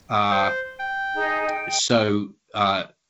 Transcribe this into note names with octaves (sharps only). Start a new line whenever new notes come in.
C5
G5
D#4 G#4
G5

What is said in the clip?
Uh, so uh,